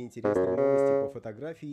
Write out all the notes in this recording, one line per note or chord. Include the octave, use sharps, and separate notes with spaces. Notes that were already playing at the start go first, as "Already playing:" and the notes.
G#2
F#2
F#2
C#3